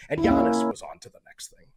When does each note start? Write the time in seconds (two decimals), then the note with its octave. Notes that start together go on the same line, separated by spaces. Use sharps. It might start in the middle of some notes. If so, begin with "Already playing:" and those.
0.18 E4
0.24 A#3
0.31 C#4